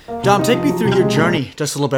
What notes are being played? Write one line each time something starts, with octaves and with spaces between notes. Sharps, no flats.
A#3
C3
D#4
F3
F#3
C3
G#3
A#2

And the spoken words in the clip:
Dom, take me through your journey just a little bit.